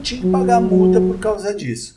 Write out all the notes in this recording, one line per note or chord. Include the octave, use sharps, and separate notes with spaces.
F#3
F#3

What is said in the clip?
tinha que pagar multa por causa disso.